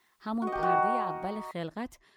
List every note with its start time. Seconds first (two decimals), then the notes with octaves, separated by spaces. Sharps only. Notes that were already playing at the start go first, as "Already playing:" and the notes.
0.42 F#4
0.47 D#5
0.52 G4
0.58 A#4
0.63 F#4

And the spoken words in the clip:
همون پرده اول خلقت